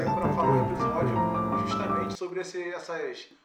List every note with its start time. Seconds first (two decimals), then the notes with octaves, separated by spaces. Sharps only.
0.06 C2 A5
0.25 C2
0.43 C3 A#5
0.62 C2
0.80 A#3 D6
0.98 A2
1.16 F3 A#5
1.34 A2 D6
1.52 G2 D6
1.71 G2 E6
1.89 G2 D6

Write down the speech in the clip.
aí pra Tranquilo, falar um episódio tranquilo. justamente sobre esse, essas